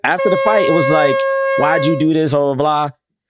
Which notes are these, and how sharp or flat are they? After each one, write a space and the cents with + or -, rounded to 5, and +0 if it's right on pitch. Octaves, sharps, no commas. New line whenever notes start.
C#5 -40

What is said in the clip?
the after the fight, it was like, why'd you do this? Blah blah blah.